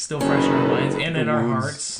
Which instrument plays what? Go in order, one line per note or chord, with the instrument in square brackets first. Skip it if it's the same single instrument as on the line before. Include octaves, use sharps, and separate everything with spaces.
[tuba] F#1 [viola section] D#3 A4 B4 [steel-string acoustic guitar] C#4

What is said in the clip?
still fresh. fresh in our minds and The in our wounds- hearts.